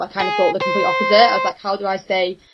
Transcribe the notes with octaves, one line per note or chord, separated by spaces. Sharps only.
G#4
C5